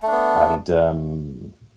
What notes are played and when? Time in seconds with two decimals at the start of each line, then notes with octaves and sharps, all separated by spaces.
0.02 A3
0.07 D4
0.12 B3